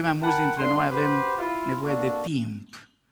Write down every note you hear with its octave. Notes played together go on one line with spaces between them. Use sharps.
A#4 F#5 G5 A5 B5
G2 D3 C6
F#4 G4 B4 C5
E4 F4
A#3 D4 F#4 A4